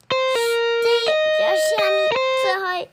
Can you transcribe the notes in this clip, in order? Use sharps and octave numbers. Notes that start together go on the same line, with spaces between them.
C5
A#4
D#5
D#5
A#4
C5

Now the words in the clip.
十。这这下面最后